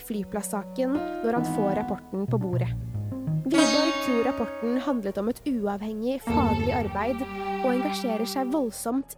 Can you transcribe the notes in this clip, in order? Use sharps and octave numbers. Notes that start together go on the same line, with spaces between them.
F#3
D#4 F4
G#1 E3 B3 D#4
B2
D4
B2
A#1
A#1
G#2
C4
D#3
C#4 D#4
G1 E2 A#3 A4
G3 G4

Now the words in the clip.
flyplassaken når han får rapporten på bordet. Wiborg tror rapporten handlet om et uavhengig faglig arbeid, og engasjerer seg voldsomt